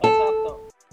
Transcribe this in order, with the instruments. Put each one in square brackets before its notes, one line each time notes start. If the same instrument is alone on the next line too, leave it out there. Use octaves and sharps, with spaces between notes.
[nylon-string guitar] A4